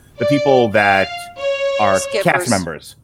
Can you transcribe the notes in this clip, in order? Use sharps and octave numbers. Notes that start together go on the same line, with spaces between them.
D5
F5
C#5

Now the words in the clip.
the people that are cast members.